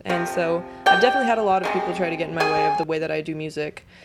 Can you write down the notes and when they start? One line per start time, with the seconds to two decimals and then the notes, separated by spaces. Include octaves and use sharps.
0.09 C3 F3
0.86 G4 G5
1.63 C3 F3 G#3
2.40 G#4 G#5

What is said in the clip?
And so I've definitely had a lot of people try to get in my way of the way that I do music